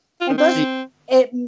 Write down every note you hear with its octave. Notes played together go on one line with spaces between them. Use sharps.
F4
D#3
C4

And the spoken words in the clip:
Entonces, eh,